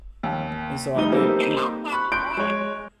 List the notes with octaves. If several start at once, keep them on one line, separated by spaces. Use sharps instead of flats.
D#2
A2 D#3 G3 D#4 D#7 G7
G3 A#3 C4 D#4 G4 A4
B5 C#6 F#6
C6 C#6 F#6 G6 D7
G#3 C#5